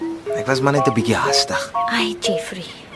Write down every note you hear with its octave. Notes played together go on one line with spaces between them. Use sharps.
E4
G#4 E5
G4
C5 E5 G5 C#6
F4
G#4 C#5 F5
C#5
F5 A#5 C#6
F4
A#4 E5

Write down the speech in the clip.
Ek was maar net 'n bietjie haastig. Ai, Jeffrey.